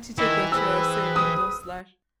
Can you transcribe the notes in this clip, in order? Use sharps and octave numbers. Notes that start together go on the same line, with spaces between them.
D#3 E3 E4
C4 G#4 B4 E6
D#6